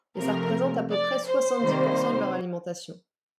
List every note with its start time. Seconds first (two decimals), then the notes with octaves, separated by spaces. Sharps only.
0.17 C3 F3 A3 A#4
0.91 D5
1.26 C5
1.63 C3 D#3 G3 A#3